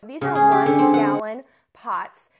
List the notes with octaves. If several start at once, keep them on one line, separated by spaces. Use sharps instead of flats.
C#3
G#4
G4
D3
C4
F#5